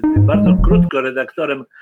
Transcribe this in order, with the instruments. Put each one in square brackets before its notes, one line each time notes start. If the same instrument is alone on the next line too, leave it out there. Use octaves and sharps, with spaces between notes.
[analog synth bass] D#4
G#2
G#3
F#3
E1
F3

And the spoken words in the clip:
bardzo krótko redaktorem